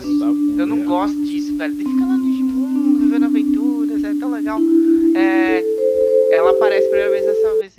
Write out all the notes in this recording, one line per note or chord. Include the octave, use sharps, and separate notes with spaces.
D4
C4
D4
E4
A4
C5
A4
C5
G4
A4